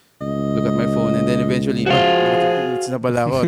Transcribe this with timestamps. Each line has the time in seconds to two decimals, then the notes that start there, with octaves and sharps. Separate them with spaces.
0.21 C#2 D#5
1.86 F3 F#4 G#4 F5